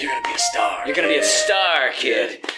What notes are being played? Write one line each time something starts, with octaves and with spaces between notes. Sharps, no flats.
A#5
A#5
F5
F5
C5
C#5
D5
D#5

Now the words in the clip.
You're gonna be a star. You're going to be a star, kid.